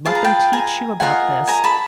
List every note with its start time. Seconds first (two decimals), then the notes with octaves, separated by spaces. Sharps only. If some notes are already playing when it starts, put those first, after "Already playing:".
0.05 F4 G#4 B4 A5
0.15 A#5
0.24 G5 A5
0.53 G#5 A#5
1.00 F4 A#4 D#5 F#5 G#5
1.47 G#5 A#5
1.64 A5 B5